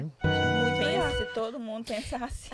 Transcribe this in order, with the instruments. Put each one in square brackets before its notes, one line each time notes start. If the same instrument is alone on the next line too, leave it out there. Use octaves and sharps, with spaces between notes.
[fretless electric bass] F#2 D#3 [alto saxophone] B4 [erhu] F#5 [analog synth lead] F#6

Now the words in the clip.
Sim, sim. Muito Pensa melhor. se todo mundo pensasse.